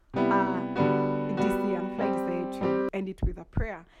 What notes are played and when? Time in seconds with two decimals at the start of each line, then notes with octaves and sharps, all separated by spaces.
0.14 C3 G3 B3 E4
0.76 D3 G3 B3 F#4
1.37 G3 B3 F#4
1.98 G3 C4 G4
2.61 G3 C4 G4